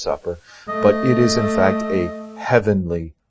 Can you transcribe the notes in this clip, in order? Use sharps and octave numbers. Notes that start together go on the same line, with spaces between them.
A3 D#5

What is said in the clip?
supper, but it is in fact a heavenly